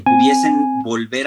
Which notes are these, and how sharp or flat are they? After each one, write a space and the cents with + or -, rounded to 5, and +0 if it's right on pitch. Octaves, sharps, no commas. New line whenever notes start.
C4 +0 G#5 +0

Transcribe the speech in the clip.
pudiesen volver